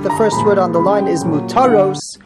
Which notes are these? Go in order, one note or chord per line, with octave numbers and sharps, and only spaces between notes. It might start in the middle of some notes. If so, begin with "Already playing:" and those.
Already playing: D3 G3
A#5
A#2 F3 G#3 B5
C#3 F3 G#3 B5
G5
A#2 F#3
D3 G3 F#5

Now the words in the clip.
The first word on the line is mutaros,